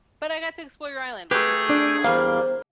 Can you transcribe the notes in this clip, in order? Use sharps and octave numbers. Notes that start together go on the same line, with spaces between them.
A3 G4 G#4 B4
D4
E2 G3 A#3 C5 F5